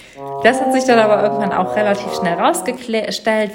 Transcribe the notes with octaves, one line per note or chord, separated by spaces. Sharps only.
C#3
C4
C#3
B2
D#2
F#3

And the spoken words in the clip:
Das hat sich dann aber irgendwann auch relativ schnell rausgestellt.